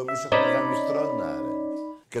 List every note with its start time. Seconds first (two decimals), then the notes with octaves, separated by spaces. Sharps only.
0.08 E5
0.32 C#4 D#4 C5 D5 B5